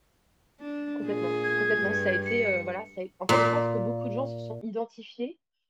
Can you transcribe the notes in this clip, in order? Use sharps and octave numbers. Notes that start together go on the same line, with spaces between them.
D4
A#2 G#4
G#6
G2
C#7
A#2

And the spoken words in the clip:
Complètement, complètement. Ça a été, euh, voilà, ça a- En fait, je pense que beaucoup de gens se sont identifiés